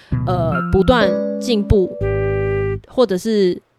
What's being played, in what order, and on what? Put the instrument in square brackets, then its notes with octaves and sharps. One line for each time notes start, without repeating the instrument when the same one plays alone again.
[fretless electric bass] D1 B2
[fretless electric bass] F3 [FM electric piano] E6 F6
[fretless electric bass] G#3 C#4 [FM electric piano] B4 D5
[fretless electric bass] G#1 [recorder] G4